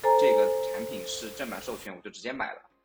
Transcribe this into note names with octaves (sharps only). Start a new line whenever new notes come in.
A4 C5 G#5 A#5